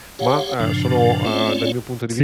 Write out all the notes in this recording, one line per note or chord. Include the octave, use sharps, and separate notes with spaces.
G4 C#5 F5 F#5
G2 A#2 C#3 F3 D4
A3 C4 C#4 F4 C#5 D5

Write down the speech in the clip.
ma eh, sono eh, dal mio punto di sì.